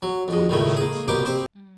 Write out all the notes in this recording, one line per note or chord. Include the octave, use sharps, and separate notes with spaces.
F#3
F2 G#3
C#2 A2 D#3 G#3 A3
A#3 G#4
C2 B2 A#3 G4 G5 D6
C4 G4 C5